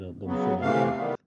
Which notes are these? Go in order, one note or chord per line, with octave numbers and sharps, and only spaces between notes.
C#3 F#3 B3
C3 E3 A3 F5
D#3 G3 B3